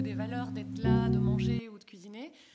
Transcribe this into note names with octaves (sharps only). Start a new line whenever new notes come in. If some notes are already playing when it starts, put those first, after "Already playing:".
Already playing: A2 F#3 C4
D2 C3 G3 A#3 F#4